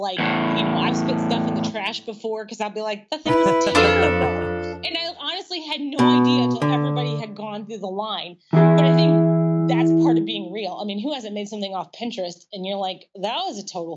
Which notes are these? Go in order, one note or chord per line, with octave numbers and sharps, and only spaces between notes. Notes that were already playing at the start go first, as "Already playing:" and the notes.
E2 A2
E4 B4
F2 D4 F4 A4
B2
D3
E3 E4 G#4